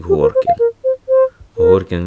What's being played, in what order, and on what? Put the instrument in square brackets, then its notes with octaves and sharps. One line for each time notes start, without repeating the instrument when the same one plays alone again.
[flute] G4
A#4
C5
F5
A#4
C5
C5
A#4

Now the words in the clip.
Горкин. Горкин